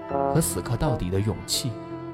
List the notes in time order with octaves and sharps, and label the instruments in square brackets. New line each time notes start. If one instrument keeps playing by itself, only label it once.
[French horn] C#3
D#3